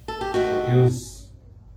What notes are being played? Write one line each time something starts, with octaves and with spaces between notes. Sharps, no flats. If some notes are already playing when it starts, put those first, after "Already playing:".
A4
G4
D#3 A3 C4 F#4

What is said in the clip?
ó Deus,